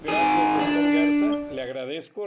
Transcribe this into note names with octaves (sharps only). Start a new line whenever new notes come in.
D#3 G#4
D4